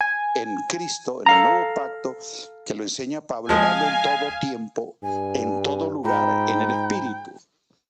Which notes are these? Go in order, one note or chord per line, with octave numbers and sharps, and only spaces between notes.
G#5
A4 F5 A#5
F3 G#3 F5 G#5
G2 G#5
G#2 F4 G5 A#5 B5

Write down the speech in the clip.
en Cristo, en el nuevo pacto, que lo enseña Pablo, orando en todo tiempo, en todo lugar, en el Espíritu.